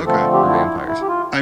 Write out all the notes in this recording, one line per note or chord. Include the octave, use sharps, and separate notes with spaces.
D3 F3 A3 C4 A4
A4
G4
E4
E4
G4
F4